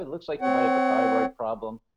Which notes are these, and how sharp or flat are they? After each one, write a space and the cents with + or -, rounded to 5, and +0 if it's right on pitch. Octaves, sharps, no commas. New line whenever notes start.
C4 -5 C#5 +0 F#5 +30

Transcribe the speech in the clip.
it looks like you might have a thyroid problem.